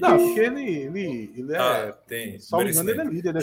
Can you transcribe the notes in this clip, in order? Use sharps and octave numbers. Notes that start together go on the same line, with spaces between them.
A#3 F4 E5